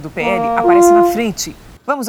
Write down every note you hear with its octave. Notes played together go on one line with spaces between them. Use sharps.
A#3
F4